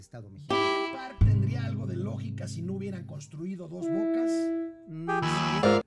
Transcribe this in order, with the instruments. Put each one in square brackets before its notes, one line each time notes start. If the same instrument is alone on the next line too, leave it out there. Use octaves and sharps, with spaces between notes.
[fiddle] E4 [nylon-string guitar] G4
[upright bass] G#2 C3
[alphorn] E4
[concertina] G4 G#4 G5
[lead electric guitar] D#2 [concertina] G#5 B5 E6
[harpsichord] G#2 [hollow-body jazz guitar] F4 A#4 D5 [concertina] E5 [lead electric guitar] F5